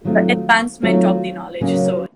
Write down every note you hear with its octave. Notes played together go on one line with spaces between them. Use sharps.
D#3 F#3 A3 C4 F4
D#3 F#3 A3 C4 F4
C#3 F#3 A#3 C#4 F#4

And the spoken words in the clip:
the advancement of the knowledge. So